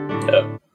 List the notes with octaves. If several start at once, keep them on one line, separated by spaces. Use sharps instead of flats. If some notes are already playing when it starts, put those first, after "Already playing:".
Already playing: D3 C4 G4 A4
A2 A3 D4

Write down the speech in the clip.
Ja.